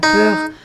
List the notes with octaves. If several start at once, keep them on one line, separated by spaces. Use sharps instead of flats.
D#4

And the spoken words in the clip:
peur